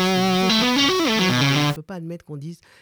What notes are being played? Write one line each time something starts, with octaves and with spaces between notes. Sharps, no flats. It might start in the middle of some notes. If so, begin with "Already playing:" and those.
Already playing: F#3
A3
B3
C#4
F#4
E4
A3
F#3
B2
C#3
D3